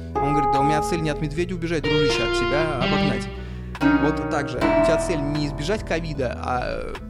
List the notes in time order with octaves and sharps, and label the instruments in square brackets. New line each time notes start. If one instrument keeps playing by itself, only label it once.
[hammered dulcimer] G#4
[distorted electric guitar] A#4
F4
G3
[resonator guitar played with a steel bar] D#3 C#4 D#4
E2 G#2 G#3 D4 E4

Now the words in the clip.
Он говорит, да у меня цель не от медведя убежать, дружище, от тебя обогнать. Вот так же, у тебя цель не избежать ковида, а